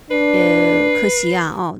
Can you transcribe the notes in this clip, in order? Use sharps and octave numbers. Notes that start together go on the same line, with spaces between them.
D4 B4 C7